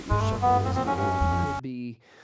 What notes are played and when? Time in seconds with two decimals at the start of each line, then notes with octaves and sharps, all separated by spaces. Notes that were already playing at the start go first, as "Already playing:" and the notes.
0.09 G#2 G#3
0.19 G2 A3
0.31 G2
0.42 F#2 B3
0.53 G2
0.65 F#2 C4
0.75 E2 C4
0.86 F2 C#4
0.97 G2 C#4
1.09 F#2
1.21 E2
1.31 F2